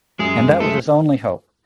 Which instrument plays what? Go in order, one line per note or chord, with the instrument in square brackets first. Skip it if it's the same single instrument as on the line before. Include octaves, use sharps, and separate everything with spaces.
[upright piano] F#2 [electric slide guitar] G#3 G#4
[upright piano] G#3 [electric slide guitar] A3 A4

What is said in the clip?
And that was his only hope.